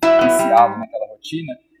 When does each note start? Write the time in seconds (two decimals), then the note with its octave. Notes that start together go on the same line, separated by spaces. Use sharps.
0.03 F#3 E4 E5
0.21 B3
0.39 G3
0.57 G#2